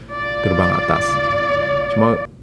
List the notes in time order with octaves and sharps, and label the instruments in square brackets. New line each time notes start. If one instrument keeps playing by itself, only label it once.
[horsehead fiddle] F4 D5